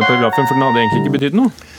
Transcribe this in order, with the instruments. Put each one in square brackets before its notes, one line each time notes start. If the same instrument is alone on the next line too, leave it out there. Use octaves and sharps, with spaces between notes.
[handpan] C#5 F5 F#5 [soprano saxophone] C6
[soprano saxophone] A#5
[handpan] D3 G3 E4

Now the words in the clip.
den paragrafen, for den hadde egentlig ikke betydd noe?